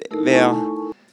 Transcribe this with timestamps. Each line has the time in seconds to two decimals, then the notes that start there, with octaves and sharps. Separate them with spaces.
0.11 A3 D#4 E4 A4 A#4
0.32 G#5 A5 C#6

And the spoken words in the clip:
wer